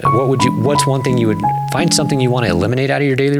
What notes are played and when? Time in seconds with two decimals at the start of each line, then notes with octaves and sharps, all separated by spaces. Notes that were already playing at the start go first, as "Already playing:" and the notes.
0.05 C#3 C#6
0.39 E3 G#3 D4 B5
0.74 C#3 B5
1.09 E3 G#3 D4
1.43 C#3 G#5
1.79 E3 G#3 D4
2.14 C#3
2.48 E3 G#3 D4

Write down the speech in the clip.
What would you? What's one thing you would find something you want to eliminate out of your daily